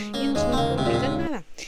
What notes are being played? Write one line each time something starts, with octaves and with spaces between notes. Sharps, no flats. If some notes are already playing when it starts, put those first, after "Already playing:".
Already playing: G#3
A#3 C#4
D#2 G#3
C4
C#3 A#3
C3 G#3
A#2
C3
C#4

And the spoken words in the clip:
y no se nos puede perder nada.